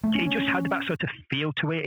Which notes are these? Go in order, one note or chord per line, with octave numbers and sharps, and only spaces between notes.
A3
C#4
C#4